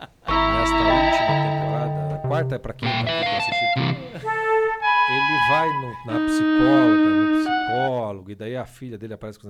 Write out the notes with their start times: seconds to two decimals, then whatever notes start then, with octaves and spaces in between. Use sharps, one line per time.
0.28 G#1 E4 A#5 C#6 E6
0.88 D#5 G5
1.29 D3
2.24 C3
2.83 A#2 G5
3.07 B4 E5
3.23 B4 F5
3.40 A5
3.52 F5
3.76 C3 E3
4.23 A4
4.83 G#5 B5
6.10 D#4
7.49 F#5